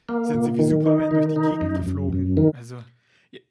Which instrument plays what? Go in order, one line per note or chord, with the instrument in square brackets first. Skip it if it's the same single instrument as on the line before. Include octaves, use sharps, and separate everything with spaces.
[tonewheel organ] A#3
A#2
D#3
D#4
D#3
D#4
F#2
F#2
F#2
D#3